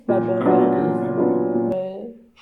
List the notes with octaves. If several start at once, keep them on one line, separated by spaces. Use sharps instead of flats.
A#2
F#3 B3 D4 F4
A#2
F#3 B3 D4 F4
A#2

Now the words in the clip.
Bah, Un burger. burger, ouais, voilà. Mais